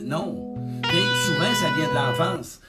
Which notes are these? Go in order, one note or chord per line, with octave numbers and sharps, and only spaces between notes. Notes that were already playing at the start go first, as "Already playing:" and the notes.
Already playing: G#3
B3
B2
A#4
B2 B4
G#3
B3
B2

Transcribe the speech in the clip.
non. Tu sais, souvent, ça vient de l'enfance.